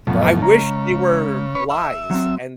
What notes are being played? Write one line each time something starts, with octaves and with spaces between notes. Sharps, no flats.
F2 A2 C3 F#3 B3
C#3 G#3 A#5
C#4 B4 C#5
E5
F#3 C4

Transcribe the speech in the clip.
I wish they were lies and